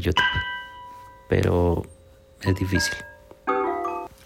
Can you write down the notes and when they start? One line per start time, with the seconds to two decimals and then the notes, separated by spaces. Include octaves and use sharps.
0.17 B5 G6
2.46 B5
2.75 D5 A#5
3.47 C#4 D#4 G4 B4 D#6 E6
3.64 F4 F5
3.85 A5 D6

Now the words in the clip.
YouTube, pero es difícil.